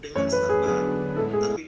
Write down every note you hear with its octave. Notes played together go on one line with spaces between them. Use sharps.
F#2 E3 A3 C#4 C#5
B4
G#4
D3 F#3 B3 D4 G#4
A2 G#3 B3 E4 A4
G#4